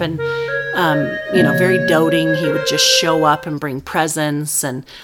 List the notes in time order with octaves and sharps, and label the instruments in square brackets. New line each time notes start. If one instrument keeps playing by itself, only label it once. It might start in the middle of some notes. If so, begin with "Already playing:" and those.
Already playing: [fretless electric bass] F#2 C#3
[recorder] A#4
C#5
D#5
D#5
[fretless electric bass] C3 F3 A#3 [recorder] C#5
[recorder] C#5
C5
A#4
C5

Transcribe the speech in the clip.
And, um, you know, very doting. He would just show up and bring presents, and